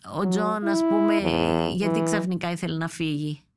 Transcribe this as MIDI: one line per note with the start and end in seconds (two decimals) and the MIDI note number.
0.21 0.52 54
0.64 1.20 64
1.22 1.70 40
1.82 2.20 52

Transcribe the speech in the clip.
ο Τζον, ας πούμε, γιατί ξαφνικά ήθελε να φύγει.